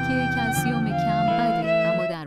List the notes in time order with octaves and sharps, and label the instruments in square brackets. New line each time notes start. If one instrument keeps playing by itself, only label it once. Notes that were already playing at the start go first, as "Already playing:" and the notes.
Already playing: [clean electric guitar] E2 C3 E3 [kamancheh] G5
[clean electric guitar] E2 D3 F3
[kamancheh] F5
[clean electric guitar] E3 A3 E4
[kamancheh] E5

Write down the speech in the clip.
که کلسیوم کم بده اما در